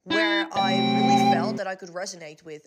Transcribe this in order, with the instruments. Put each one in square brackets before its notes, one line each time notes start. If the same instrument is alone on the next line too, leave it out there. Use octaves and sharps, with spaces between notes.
[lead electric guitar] E4
[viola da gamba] C3 F#3 A3 [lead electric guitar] G5